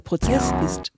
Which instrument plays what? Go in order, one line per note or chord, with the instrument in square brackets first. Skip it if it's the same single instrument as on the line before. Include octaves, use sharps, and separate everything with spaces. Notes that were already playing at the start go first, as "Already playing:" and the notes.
[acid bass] C#2 [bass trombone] F#2 [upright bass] E3 [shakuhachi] B3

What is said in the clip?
Prozess ist